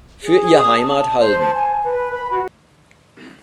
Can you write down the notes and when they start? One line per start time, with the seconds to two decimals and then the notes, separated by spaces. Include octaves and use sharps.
0.23 G#4
0.41 G#4
0.56 D#6
0.76 A5
0.98 A5
1.18 C5
1.39 A5
1.55 G#5
1.84 B4
2.13 B5
2.30 F#4